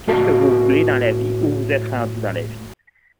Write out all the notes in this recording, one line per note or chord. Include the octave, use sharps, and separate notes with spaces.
A2 F#4 A5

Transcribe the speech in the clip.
Qu'est-ce que vous voulez dans la vie, où vous êtes rendu dans la vie?